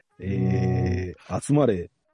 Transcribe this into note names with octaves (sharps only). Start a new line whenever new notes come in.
F#2 B2